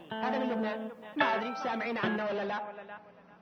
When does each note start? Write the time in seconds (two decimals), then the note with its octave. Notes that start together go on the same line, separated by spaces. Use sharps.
0.11 A3
1.20 G4 C#5 E5 A5
1.42 G5 E6
2.03 F#3 A3 F4 G#4